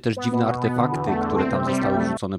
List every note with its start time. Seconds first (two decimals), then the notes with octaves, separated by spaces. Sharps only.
0.17 B3
0.32 B2
0.46 B2
0.62 B3
0.76 D3
0.92 E2
1.07 A3
1.21 D3
1.36 C4
1.51 C3
1.65 G3
1.81 C2
1.96 A3